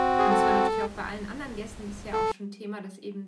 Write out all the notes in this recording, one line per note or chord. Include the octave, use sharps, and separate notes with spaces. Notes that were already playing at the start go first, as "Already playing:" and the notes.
Already playing: C4 F#4
G#4
A4
A4